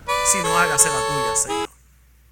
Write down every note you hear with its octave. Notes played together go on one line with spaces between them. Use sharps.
B4 D5
A4 C#5
A4 C#5
E4 G#4